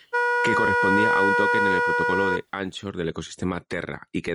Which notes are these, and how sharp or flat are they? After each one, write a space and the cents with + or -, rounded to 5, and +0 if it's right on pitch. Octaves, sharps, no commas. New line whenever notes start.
B4 -35